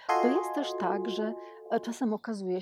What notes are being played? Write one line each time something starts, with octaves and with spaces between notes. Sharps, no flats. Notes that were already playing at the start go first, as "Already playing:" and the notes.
F4 F#4 A4 D#5 G#5 C6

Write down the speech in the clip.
To jest też tak, że czasem okazuje